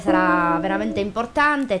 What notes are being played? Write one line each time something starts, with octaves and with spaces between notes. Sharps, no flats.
D#4 E4 C#5 E5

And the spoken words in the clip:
sarà veramente importante,